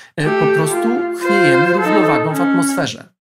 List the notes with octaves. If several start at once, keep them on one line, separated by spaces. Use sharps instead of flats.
A3 G4
F4
F4 C5
D#4 A4
C#4